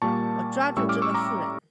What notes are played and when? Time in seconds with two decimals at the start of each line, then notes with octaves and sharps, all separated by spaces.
0.02 A#2 G3 A#3 A5 C#6
0.77 A2 G3 C#4 C#6 E6
0.89 D6 F6
1.02 C#6 E6
1.14 A#5 D6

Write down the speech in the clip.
我抓住这个妇人，